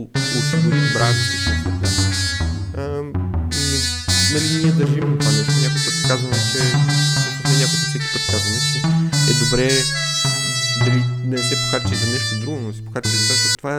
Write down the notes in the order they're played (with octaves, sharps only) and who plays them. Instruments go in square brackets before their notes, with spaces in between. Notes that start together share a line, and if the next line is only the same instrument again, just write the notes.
[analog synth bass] C#3 [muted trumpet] D4
[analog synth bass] D3
E3
[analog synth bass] D3 [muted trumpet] C#4
[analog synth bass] B2
B2
G2
F#2
E2
F#2
[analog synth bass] G2 [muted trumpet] D4
[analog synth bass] G2
[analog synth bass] F#2 [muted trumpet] C#4
[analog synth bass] E2
E2
G2
F#2
E2
F#2
E2
[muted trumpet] B3
[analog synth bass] F#2 [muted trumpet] B3
[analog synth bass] G2
[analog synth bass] A2 [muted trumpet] A3
[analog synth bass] E3
E3
D3
D3
[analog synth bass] D3 [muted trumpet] D4
[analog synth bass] D3 [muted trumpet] G4
[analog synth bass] C#3 [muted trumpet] A4
[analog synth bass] E3
C#3
B2
[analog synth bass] A2 [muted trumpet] G4
[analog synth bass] B2
C#3
D3
[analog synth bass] D3 [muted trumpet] G4
[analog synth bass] C#3
[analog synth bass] D3 [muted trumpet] G4
[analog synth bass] E3
D3
[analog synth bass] C#3 [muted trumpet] A4
[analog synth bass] G2
D3
E3
[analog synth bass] D3 [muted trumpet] B4
[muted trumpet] C#5
E5
[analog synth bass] C#3
B2
B2
[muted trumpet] E5
[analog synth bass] G2
[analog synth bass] A2 [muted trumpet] D5
[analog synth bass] A2 [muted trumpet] B4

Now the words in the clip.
осигури добра акустична среда. А, не, нали, ние държим на това нещо. Някой път казваме, че всъщност не някой път, всеки път казваме, че е добре дали да не се похарчи за нещо друго, но се похарчи за това, защото това